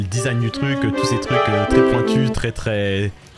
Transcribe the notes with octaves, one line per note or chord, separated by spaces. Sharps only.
G4 D5
C#4
D4 G4 C5
G#4 A4 D5 E5 G5
C4 E4 G4 B4
A3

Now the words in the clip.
le design du truc, euh, tous ces trucs euh, très pointus, très très